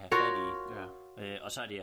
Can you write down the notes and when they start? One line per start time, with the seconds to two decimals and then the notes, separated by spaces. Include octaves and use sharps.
0.11 F4 F#4 A#4 C#5